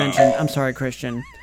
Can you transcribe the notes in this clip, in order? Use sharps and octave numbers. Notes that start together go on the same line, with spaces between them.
C#5 E5 F5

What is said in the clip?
mention. I'm sorry, Christian.